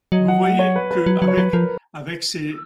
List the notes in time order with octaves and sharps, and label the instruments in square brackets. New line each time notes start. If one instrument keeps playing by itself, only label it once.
[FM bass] F#3 [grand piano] D#5
[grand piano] F#5
F#5
C#5
B4
B4
[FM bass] F#3
F#3
[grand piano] C#5
[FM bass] F#3 [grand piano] B4
[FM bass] F3 [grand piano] A#4